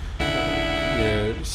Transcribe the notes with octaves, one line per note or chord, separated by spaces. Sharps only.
C#2 D3 E4 F#5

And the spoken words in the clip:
呃，也